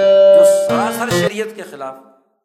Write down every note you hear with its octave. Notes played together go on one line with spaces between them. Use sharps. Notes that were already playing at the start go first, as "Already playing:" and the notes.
Already playing: G3
A#3
F3